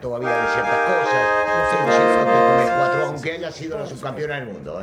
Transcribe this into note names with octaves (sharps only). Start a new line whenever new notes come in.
D#4 G4 A#4 F5 G#5
D#4 G4 A#4 F5 G#5
D#4 G#4 C5 D#5 G#5
D#4 G#4 C5 D#5 G#5
A#3 F4 C5 D#5
A#3 F4 C5 D#5
F4 C5 F5